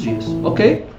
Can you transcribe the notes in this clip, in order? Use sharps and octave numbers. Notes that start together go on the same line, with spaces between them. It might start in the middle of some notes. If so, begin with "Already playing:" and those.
A2 E4
E3
B1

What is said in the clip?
dias, ok?